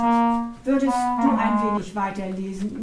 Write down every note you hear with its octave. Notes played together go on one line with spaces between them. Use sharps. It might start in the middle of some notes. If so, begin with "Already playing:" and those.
Already playing: A#3
B3
A#3
A3
G#3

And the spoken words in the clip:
Würdest du ein wenig weiterlesen?